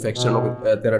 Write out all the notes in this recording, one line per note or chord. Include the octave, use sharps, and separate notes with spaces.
B2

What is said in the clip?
ෆෙක්ෂන තෙර